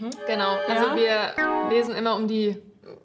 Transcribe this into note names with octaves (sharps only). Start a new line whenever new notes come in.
G#4 D5 G6
B3 D#4 F#4 G#4